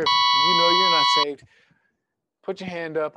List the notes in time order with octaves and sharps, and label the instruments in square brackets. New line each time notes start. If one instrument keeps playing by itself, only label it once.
[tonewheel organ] B5 C#6